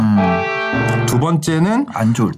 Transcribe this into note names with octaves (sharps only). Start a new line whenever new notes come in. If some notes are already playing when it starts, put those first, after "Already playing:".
A3 G4 E5 G#5
C#2 A#2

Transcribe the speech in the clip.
음. 두 번째는 안 좋을 때.